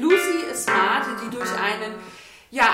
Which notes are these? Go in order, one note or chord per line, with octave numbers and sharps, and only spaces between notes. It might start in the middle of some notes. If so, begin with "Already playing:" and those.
D4 F4
C3 G3 A3 C4 C#4
F#3 A3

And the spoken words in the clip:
Lucy Smart, die durch einen ja,